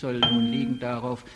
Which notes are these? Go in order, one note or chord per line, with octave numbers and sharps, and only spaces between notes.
A#3 G7